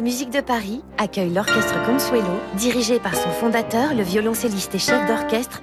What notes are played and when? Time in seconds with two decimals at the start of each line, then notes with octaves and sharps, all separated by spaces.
1.48 A3 D4 F4 F6 A#6
3.13 B3 G#4 D#5
4.88 D4 F6 A6 B6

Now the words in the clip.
musique de Paris accueille l'orchestre Consuelo, dirigé par son fondateur, le violoncelliste et chef d'orchestre